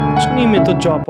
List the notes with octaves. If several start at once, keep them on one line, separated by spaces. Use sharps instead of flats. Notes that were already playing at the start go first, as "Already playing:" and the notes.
Already playing: E1 D2 D3 A3 G#5
F#5
E1 D2 C#3 E3 E5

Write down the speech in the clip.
Pač njim je to job.